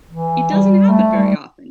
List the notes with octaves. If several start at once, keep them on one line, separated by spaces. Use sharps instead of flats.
E3
G3
A3
G3